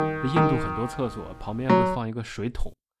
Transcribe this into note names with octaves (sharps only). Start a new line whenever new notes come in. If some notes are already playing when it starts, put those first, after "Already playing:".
Already playing: D#3
D#3
F#3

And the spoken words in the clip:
印度很多厕所旁边会放一个水桶，